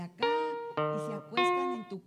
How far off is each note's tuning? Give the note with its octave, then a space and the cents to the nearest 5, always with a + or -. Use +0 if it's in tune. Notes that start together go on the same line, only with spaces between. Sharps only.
A#4 +10
D#3 -45
F4 +40